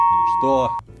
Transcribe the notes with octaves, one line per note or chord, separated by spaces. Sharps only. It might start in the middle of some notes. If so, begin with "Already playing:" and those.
Already playing: A#5 C#6